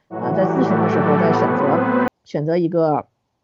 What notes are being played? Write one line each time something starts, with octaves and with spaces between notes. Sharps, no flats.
A2 E3 F#3 F#4
G3 G4
A3 A4
A2 F#3 B3 B4
C4 C5